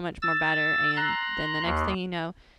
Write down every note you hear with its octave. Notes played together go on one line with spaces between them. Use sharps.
E6 A6
A#5 C6 F#6
D#2